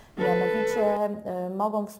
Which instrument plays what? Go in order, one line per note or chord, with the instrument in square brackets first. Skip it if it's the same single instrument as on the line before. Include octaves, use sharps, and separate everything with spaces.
[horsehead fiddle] A4 B4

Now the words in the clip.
Mianowicie e, mogą,